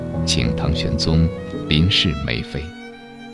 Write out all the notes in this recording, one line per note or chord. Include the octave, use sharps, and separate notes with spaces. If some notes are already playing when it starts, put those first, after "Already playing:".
Already playing: E2 B2 D5
E2 C#5
B4
B2
C#5
F#2 B4
D3 G#4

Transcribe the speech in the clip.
请唐玄宗临氏梅妃。